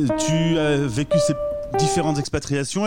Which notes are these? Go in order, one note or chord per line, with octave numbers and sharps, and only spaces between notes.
D#4
D5
G4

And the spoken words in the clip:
tu as vécu ces différentes expatriations.